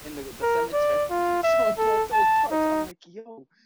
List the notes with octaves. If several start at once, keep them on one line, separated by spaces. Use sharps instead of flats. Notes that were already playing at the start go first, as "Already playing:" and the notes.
A#4
D5
F4
E5
A4
A5
D#4